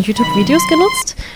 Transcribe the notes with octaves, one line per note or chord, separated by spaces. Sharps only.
C3 D#3 F#3 B5
C6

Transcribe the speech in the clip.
YouTube-Videos genutzt,